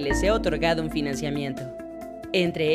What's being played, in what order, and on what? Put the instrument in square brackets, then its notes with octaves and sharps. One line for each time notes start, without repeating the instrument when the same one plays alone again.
[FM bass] G#1 [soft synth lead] A#3 [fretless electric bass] D4 [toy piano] E4